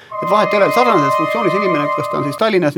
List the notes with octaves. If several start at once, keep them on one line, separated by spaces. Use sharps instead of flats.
D5 D#5 C6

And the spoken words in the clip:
et vahet ei ole, sarnases funktsioonis inimene, kas ta on siis Tallinnas,